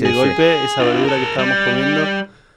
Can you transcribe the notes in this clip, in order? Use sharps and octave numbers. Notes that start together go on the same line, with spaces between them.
G#4
D4 F4
A#4 A5
G3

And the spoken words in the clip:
de golpe esa verdura que estábamos comiendo